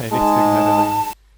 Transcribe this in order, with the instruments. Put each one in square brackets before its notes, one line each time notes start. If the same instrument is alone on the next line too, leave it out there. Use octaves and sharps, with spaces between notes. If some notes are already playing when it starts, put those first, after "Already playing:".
[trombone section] G#2 G#3 [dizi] A5